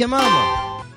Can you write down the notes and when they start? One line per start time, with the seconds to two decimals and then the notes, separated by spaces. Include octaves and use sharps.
0.19 G4
0.22 A5
0.25 C5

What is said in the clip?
يا ماما؟